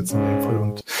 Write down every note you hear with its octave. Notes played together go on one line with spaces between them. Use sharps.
G#2 C#4